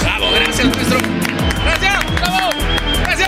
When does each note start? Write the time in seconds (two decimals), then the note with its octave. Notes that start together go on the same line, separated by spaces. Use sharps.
0.23 D#3 A3 A4 G7
0.63 G1 A3 E4 F4
1.29 D#3